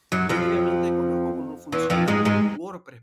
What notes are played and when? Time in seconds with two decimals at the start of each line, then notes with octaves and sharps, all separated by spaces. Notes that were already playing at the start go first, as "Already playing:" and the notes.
0.12 F#2 F#3
0.29 F2 F3
1.72 E2 E3
1.90 F2 F3
2.08 G#2 G#3
2.25 G#2 G#3